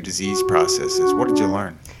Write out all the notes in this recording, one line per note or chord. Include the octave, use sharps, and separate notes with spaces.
F#4
F#4
F#4
F#4
D4
D4